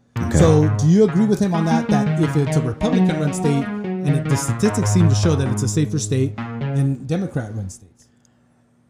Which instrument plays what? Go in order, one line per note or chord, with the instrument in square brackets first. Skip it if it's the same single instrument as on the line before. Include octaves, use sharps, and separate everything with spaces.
[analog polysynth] A#2
G#2
G#2
C#3
G#3
A#3
G#3
D#3
C#3
D#3
D#3
F#3
D#3
F#3
A#3
G#3
F#3
D#3
D#3
C#3
A#2
G#2
G#2
G#2
F#2
G#2
A#2
C#3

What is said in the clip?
Okay. So do you agree with him on that? That if it's a Republican run state and it, the statistics seem to show that it's a safer state than Democrat run states?